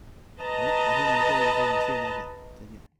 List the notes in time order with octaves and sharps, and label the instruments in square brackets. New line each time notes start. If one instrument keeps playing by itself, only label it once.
[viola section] B4 D#5 A5 A#5